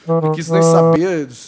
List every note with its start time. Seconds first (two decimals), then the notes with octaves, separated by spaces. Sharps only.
0.08 E3
0.21 D#3
0.46 E3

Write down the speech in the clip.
não quis nem saber.